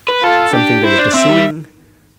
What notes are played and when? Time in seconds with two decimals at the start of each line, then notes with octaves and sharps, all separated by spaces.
0.09 B4
0.23 F4 A4
0.53 D4 G4
0.84 E4 C5
0.99 D4
1.14 C4 E5
1.29 G3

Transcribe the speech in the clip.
something that you're pursuing,